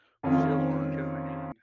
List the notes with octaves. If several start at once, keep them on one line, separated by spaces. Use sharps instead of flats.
F2 D#3 C#4 F4